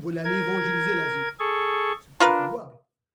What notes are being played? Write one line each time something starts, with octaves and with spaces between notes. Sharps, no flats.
A#4 G#6
G#4 A4 C#6
D4 F4 A#4 B4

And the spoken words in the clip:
voulait aller évangéliser l'Asie. Donc c'est tout à fait louable.